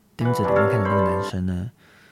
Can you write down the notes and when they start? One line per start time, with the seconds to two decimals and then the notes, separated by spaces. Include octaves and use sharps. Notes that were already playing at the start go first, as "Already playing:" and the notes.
0.21 E3 F#5
0.43 C3 C#4 D4
0.56 A4 A#4 C#5 F5
0.85 G2 C5 B5
0.99 A5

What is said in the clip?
盯着里面看的那个男生呢，